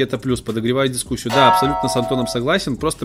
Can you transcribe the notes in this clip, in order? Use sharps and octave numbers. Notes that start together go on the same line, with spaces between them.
C#5 E5 F#5 A#5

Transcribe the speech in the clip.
это плюс, подогревает дискуссию. Да, абсолютно с Антоном согласен. Просто